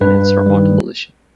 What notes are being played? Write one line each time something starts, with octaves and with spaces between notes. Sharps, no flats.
G2 B4
D#3 G3